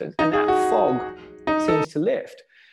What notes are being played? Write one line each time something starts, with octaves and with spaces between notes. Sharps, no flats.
D#4
G#4
F#4
D#4
A4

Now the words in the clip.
And, and that fog seems to lift.